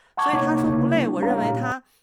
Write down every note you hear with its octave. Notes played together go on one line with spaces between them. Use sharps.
F#5 A5 A#5 C#6 D6 G#6
C3 A#3 D#4 C#5
C#3 A#3 E4
G3 C#4 D4
C#4 G4 C#5 F5 A#5
A#2